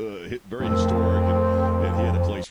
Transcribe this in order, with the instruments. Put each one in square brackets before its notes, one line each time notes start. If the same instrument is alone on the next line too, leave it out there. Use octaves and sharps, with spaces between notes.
[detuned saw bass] F2 [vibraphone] A3 A#4 E6 [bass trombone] C4